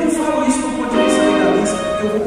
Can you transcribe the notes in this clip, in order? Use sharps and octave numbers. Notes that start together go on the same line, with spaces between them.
D#4
C4 D#4 F#4 G4 C5 D#5
C#5 D#5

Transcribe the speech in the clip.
não falo isso do ponto de vista legalista, porque eu vou